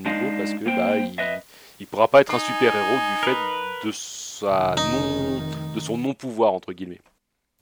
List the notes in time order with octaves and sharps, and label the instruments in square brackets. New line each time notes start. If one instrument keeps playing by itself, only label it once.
[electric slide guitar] G#3 D4 D#4 D#5 F5
A#3 C4 G5
B4 D#5 E5
[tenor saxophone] D#4 [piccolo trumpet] G#5
[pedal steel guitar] A#4 B4
[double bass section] F1 D#3
[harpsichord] D#4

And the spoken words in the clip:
niveau parce que bah, il, il pourra pas être un super héros du fait de sa non, de son non pouvoir entre guillemets.